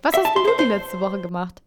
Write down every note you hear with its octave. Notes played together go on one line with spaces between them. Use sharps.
E5
A5
C6
C5
C5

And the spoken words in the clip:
Was hast denn du die letzte Woche gemacht?